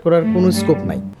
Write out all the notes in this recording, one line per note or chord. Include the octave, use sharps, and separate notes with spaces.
G2 F#3 A3
G3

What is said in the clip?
করার কোনো স্কোপ নাই